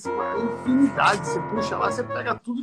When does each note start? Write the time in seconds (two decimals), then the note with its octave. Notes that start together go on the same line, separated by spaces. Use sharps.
0.05 F2 A#4
0.19 C#5
0.33 F1 A#4
0.66 F1
0.95 D3 D5
1.26 F2 A#4
1.56 F1 C#5
1.79 A#4
1.86 A2 C#5
2.09 C#5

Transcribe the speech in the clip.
uma infinidade. Você puxa lá, você pega tudo